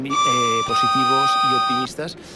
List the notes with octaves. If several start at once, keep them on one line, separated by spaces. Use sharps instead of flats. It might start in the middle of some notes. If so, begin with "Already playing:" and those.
D6
G5 D#6